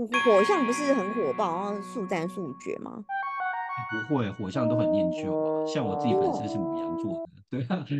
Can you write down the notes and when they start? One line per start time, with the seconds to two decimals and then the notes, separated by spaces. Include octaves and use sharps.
0.14 F#3 B3 A#5 C#6 G#6 D7 D#7
3.09 G5
3.23 C#6
3.40 F#5
3.53 A#5
3.69 C#6
3.89 F#6
4.56 D#4
5.17 D#3
5.80 D3
6.46 E4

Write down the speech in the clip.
火象不是很火爆，然后速战速决吗？不会，火象都很念旧啊。像我自己本身是母羊座的，对啊，